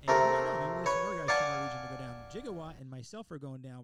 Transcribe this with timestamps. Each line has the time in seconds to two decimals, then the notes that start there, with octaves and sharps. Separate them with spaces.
0.08 C3 A3 A#4
0.86 B4 C#5
1.28 D5 F5 F#5 G#5 A5